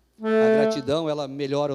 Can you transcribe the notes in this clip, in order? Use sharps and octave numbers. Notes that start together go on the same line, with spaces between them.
A3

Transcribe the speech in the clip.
A gratidão, ela melhora